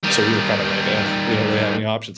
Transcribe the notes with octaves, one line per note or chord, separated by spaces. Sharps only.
D#3 G3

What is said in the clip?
So we were kind of like, eh, we don't really have any options.